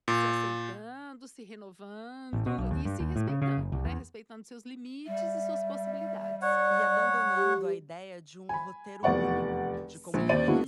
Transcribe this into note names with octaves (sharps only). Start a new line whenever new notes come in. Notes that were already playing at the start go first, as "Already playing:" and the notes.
A#2
A1
B2
B1
D#2
G2
D#2
A2
C#3
C#3
F#1
C2
E2
G3 E5
C#5 D5 F#5
G4
G#5 B5
F1 E2 D5 F#5 C#6
A#1
D#2 C5 D5 D#7
G#3 A#3 B3 D4 E4 F#4